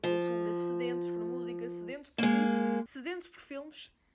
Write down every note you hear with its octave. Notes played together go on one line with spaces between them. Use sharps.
F3
G#3 A#3